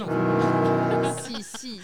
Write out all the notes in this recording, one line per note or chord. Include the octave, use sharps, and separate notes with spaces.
F#2 B2 D#3 E3